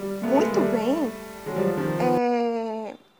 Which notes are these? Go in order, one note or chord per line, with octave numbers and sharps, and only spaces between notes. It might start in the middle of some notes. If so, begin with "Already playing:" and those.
Already playing: G3
A3 B3
A3
G#3 A#3
G3 A3
F#3 G#3
F3 G3
D#3 F3